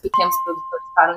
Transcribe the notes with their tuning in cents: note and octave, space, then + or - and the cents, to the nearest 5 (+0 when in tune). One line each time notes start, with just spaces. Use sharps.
C6 +15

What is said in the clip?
pequenos produtores param